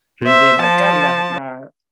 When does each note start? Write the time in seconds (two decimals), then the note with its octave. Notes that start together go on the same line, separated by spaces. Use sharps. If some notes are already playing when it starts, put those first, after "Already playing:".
0.23 C5 E5
0.61 F3 A5